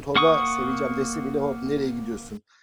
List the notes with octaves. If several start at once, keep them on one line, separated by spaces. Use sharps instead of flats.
A#3 F#5 C#6 D#6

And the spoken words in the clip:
torba seveceğim dese bile hop nereye gidiyorsun